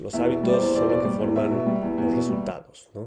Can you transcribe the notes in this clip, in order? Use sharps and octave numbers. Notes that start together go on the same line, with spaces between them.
E2 E5
B2
G3
D5
C5
E2
E2 D5
C5
B2 D5
G3
E2
E2 E5
B2
G3
E2
E2
B2
G3